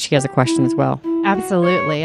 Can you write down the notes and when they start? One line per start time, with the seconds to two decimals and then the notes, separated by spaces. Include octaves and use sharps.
0.15 G4
0.45 E4
1.04 E4
1.34 F#4
1.63 C#5